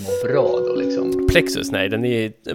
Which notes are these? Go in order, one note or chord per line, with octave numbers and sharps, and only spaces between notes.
B4
F#4
B4
C#4
F#4
C#4
C#4
C#4